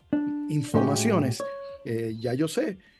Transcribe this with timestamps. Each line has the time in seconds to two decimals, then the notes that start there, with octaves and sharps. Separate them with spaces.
0.13 D4
0.74 A2 G#3 C#4 F#4 G4
1.40 C#5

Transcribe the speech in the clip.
informaciones. Eh, ya yo sé